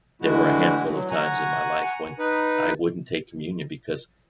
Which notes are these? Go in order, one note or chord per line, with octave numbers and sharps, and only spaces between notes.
D3 E3 G#3 A3 E4 F#4
F#3
F#5 G#5 A#5 C#6
D#4 B4